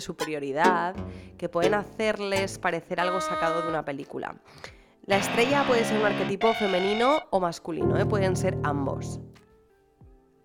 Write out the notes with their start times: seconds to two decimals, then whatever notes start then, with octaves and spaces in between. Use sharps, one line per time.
0.20 G#5 B5 C6 F#6 A6 A#6
0.64 A3 C#4 F4 G4 A4 C#5
0.95 C2 F#2
1.62 G#1 D3 E4 A4
2.35 G1 A2 A5 B5 G6 B6
3.00 D#4
5.12 F2 B2
5.53 C#2
6.42 F5 F#5
7.81 D#1 C2 F4